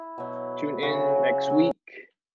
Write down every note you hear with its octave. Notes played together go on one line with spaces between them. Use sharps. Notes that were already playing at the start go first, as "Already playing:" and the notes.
Already playing: E4
B2 F#3
C#3 F#3 F#4
C#3 F#3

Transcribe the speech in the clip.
tune in next week